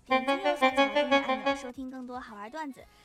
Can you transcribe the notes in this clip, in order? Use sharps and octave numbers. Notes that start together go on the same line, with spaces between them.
C4
C#4
D4
C4
C#4
D4
C#4
C4
C#4